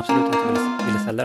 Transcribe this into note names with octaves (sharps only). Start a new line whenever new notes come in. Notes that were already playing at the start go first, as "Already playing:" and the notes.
Already playing: F4
A#3 C#4
A#3
B3
F4
G#3 F4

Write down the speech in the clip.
absolut inte ville, ville sälja